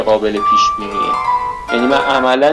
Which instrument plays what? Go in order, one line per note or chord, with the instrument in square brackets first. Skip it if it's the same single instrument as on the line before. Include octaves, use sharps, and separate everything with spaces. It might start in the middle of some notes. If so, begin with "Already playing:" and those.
Already playing: [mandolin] A3 C4
D6
B3 F4 A4
D6
D6
C6
B5
D4 F4 A4 F5
G5
B4
F5